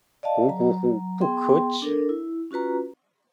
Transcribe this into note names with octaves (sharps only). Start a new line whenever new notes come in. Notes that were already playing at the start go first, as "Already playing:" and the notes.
D5 D#5 F5 A5
F#3 A#5
B3 G#4 G5 C6
D4 A4 A#4
E4
C#4 F4 F#4 B4 A#5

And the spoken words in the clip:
咕咕乎不可止。